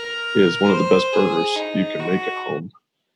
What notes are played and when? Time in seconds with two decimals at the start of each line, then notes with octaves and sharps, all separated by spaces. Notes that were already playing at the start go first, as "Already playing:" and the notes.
Already playing: A#4
0.69 C5
1.13 G#4
1.56 D#4
1.99 F#4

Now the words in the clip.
is one of the best burgers you can make at home